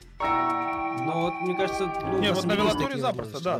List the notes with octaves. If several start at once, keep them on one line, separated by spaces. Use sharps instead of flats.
E4 D5 F#5 G5 A#5 C#6 E6 A#6
G4 D#5
G#2 C#4
A#1 D#2 D3 B5